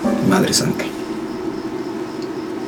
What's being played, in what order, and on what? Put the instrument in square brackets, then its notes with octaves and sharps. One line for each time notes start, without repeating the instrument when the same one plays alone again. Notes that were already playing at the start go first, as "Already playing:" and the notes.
[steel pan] G#3 A#3 B3 C#5 D5 G5